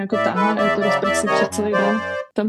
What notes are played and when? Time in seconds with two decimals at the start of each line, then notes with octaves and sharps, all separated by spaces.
0.12 A2 D5 E5
0.35 E3 G#3 A4 B4
0.58 E2 D5 E5
0.80 C#3 F#3 D5 E5
1.03 E2 D5 E5
1.26 C3 D#3 G3 C#5 D#5
1.49 F#2
1.72 C#3 F3 G#3 C5 D5
1.95 F#2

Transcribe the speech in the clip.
jako táhne a je to rozprcí přes celý den tam